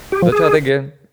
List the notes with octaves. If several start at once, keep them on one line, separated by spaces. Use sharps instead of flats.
G4
F3
G#4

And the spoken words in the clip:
Začátek je,